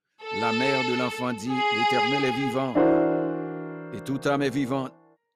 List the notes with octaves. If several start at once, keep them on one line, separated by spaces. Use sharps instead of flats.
A4
G#4
E3 D4 E4 F#4 A#4 C5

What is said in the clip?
La mère de l'enfant dit, L'Éternel est vivant, et toute âme est vivante.